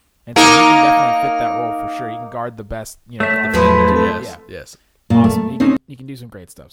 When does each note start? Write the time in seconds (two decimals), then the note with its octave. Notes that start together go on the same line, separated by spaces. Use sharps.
0.36 A#3 D#4 A#4
3.20 A3 C#5 E5
3.53 E2 F3 F#3 G#4 B4
3.92 C4 A4
5.10 A#2
5.24 A3
5.60 C4 C#4 D#4